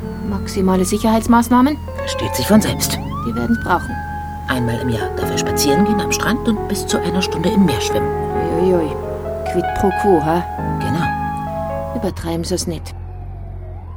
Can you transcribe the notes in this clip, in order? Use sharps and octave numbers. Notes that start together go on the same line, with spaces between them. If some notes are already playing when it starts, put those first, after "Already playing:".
Already playing: E2 C3 F#3 A3 A4
C5
C#5
C5
A5
C2 C3 D#3 G#3 C#4
G#5
A4
G#4
F#4
C3 E3 A3 C4 E4 G#4
G#4
G#4
F#4
G#4
A4
A4
G#4
D#2 D#3 G#3 C#4 G#4
F#4
F#4
G#4
A4
C5
D#5
E5
F#5
F#5
G#5
G#5
D#2 D#3 G#3 C4 A5
G#5
G#5
E5
C#5